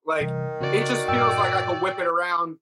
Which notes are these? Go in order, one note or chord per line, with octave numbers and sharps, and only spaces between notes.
C3 D#3 E3 G3
C#3 C4 C#4 F#4 D5
G2 A#2 G5 E6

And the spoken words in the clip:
Like it just feels like I could whip it around.